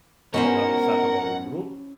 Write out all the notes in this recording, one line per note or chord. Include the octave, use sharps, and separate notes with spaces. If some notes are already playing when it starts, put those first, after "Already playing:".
G#2 B2 C#4 E4 A#4 C5 F#5